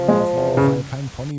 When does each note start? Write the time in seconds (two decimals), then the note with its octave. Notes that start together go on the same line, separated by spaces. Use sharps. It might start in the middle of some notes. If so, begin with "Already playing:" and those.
Already playing: F3
0.08 G#3
0.36 E2
0.57 C#3